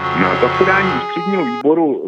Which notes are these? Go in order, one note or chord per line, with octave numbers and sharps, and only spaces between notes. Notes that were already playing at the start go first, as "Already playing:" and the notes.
Already playing: F2 C#3 F#3
C#5
B4
G#4